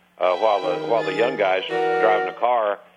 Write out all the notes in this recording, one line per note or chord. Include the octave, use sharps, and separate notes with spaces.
B4 E5 G5
D#3
G#4 A6
B4
E3 F#4 A#4 D5